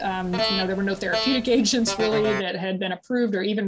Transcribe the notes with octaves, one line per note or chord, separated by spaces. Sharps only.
A#3
A3
A3
G3
F3
D3
C3